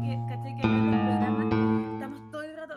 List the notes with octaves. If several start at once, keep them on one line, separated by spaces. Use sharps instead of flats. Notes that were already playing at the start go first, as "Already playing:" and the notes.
Already playing: A#2
A2
G#2
A2
A2